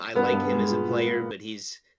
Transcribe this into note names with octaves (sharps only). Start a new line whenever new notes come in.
G2 B3
G2
G#3
A#2
A#2
A#3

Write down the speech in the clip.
I like him as a player, but he's